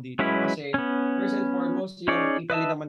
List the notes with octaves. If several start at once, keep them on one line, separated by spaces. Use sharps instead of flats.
F#3 G#3 C#4 E4 B4
B3 C#4
C#4 D#4 G#4 C#5 D5
B4 D#5 E5 A5